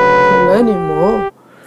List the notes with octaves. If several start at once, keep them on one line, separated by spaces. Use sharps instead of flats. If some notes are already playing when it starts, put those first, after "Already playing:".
Already playing: D2 C#3 F#3 B4
G4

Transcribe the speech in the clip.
Que animou!